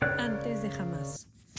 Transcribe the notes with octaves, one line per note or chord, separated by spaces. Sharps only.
C#3 A#4 C#5 D5 F#6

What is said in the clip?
antes de jamás.